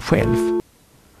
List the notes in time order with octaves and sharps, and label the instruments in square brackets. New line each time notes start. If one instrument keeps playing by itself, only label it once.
[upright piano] A3 [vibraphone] F4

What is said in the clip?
själv.